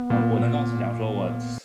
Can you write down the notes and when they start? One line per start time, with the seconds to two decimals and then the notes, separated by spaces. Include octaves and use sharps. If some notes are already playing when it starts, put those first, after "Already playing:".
Already playing: B3
0.10 A#2
1.06 B3